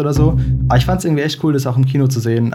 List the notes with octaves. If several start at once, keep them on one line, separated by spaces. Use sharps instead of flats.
B1 C3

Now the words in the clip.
oder so. Aber ich fand es irgendwie echt cool, das auch im Kino zu sehen.